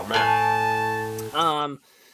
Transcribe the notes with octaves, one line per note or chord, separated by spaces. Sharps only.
A2 G#5 A5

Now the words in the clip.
of math. Um,